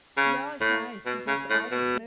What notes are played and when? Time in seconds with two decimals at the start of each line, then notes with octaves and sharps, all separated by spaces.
0.17 C#3
0.61 A2
1.06 B2
1.28 C#3
1.50 A2
1.71 B2